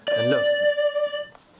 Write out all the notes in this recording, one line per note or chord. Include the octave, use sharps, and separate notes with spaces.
D5